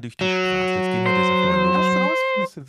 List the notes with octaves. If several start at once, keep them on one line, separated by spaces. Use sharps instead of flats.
F#3
C5